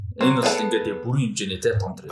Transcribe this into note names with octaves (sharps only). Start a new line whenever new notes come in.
F#3 C4
B3 G#4 A4 D#5 A5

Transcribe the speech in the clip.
Энэ бол ингээд юм бүрийн хэмжээний те том трейлер.